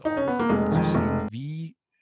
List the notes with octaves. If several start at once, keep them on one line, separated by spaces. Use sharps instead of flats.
D#4
C#4
B3
A#3
F1 G#3
F2 D#3
F1